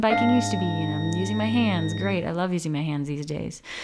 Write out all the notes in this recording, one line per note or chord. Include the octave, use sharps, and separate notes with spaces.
G#2 D4 F5 A#6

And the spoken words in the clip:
biking used to be. And I'm using my hands. Great, I love using my hands these days.